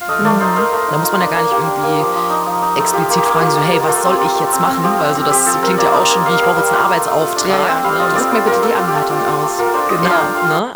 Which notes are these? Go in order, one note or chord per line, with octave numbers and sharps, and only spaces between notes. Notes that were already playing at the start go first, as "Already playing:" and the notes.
Already playing: F4 F5
A3 D#5
A3 D5
D#4 C5
D#4 A#4
A3
D#4
F4
D4
A#3
A#3 G4
D4
A#3
F3
F3
D#4
F3
D#4
A3
F4 G4
A#3
G4
A#3
F4 G4
F4
A#3
A3 F4
C4
F4
A3
C4
C4
F3 G4
C4
C4
C4 G4
F3 A4
C4 A#4
A#3 D5
D#4
A#3
A#3 F5
A#3
G3
F4
A3
A3
F4
D4
A3
C4 G5
G3 F5
F4 D#5
C4 D5
G3 C5
F4 A#4
A3 A4
F4
G4
A3
F4 G4
F4
A3
F4 A#4
D4 C5
F4 D#5
D4 F5
D4 G5
F4 F5